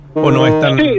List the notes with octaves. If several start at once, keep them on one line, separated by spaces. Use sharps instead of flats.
D#3
D#3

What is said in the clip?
¿O no es tan,